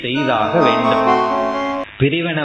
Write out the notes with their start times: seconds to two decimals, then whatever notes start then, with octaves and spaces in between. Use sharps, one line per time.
0.15 D#4 F#6
0.39 A3
0.60 C4 D#6
0.83 A3 C#6
1.06 F#4 C6
1.30 C#4
1.52 C#4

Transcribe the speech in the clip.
செய்தாக வேண்டும். பிரிவினை